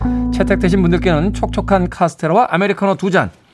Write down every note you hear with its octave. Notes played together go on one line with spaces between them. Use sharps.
A1 B3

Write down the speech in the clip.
채택되신 분들께는 촉촉한 카스테라와 아메리카노 두 잔